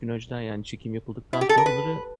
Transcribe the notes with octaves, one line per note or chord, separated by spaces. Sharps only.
E4
G4
A4
A#4
B4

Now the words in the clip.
gün önceden yani çekim yapıldıktan sonra bunları